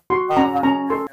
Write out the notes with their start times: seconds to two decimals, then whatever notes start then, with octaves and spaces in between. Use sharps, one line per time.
0.10 F#4 C6
0.37 C#4 A#5
0.63 C#4 A#5
0.90 A4 C6